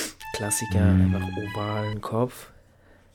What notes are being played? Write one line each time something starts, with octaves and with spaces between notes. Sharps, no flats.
A5
F#2
G#5
B5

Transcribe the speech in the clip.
Klassiker, einfach ovalen Kopf.